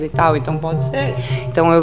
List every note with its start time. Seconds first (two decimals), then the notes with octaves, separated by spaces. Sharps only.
0.14 C3
0.19 B2
0.48 D#3
0.72 D#3
0.77 C3
1.00 C3
1.07 B2
1.30 C3
1.37 B2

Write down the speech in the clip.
e tal. Então pode ser. Então eu